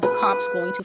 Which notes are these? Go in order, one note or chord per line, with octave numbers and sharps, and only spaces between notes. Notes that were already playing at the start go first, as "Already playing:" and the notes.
B4